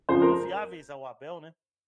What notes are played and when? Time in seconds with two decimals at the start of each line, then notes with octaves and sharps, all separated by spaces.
0.09 F2 C#3 F3 C5
0.22 A#4